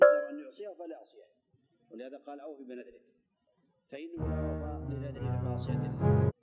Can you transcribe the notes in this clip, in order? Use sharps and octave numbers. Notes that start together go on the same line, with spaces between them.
C5 D5 E6 F6 G#6
D#2 D#3
C3
F#1 B2
B1 G#2 B2 D3
F#2 A#2 C#3 E3 F3 G#3